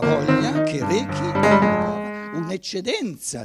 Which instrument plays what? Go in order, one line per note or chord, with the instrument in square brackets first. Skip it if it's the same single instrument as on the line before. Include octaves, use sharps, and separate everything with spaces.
[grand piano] G1 A#3
D#3 C4
D#3 D#4
G2
G1
G2 G3
G#3
G3
F1 G#3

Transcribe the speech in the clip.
voglia che rechi a chi lo prova un'eccedenza